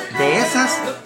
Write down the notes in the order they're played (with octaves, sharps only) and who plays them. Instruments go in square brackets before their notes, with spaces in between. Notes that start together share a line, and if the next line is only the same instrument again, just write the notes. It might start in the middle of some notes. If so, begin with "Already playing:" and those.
[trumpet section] G#3 F#4 [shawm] B5
[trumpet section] C4 D4 E4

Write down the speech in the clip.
De esas